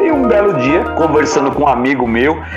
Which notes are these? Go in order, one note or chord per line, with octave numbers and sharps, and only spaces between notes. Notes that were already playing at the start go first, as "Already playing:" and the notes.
Already playing: C4 D#4 A#4
F4
D#5
D#5
D#4
D#4
F5
D#4
D#4
G3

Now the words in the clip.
E um belo dia, conversando com um amigo meu